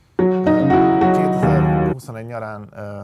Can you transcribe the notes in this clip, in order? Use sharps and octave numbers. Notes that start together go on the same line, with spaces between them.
F#3
D#4
C#3
F#4
E4
F#3 F#4
D#2